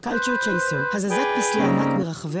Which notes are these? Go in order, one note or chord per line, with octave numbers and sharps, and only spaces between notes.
B4 C5
G#4 B4 D5 G5
C#3 G3 A#3 C4 D#4